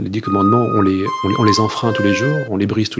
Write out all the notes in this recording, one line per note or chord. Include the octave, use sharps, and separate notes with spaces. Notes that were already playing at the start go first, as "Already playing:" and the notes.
D#6
C6
C5